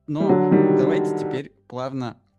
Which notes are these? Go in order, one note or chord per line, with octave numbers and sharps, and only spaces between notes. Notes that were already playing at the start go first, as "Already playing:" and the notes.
G3
D3 F#3
D#3 G3